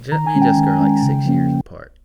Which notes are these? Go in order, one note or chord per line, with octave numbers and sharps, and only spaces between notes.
D#3 A#5
G#5
G#3 C#4
G5
D#3
G#3 C#4
C#3
F3 A#3 C#4